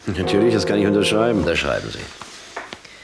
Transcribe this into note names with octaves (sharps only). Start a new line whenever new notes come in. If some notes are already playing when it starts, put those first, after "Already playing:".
E2 F3 F#4 A#4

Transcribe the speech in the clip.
Natürlich, das kann ich unterschreiben. Unterschreiben Sie.